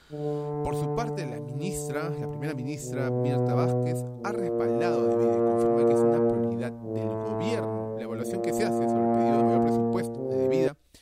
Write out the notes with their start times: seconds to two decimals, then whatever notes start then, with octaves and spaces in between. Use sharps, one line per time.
0.12 D3
1.46 D3
2.80 B2
4.15 A#2
6.82 A2
8.15 A#2
10.17 C3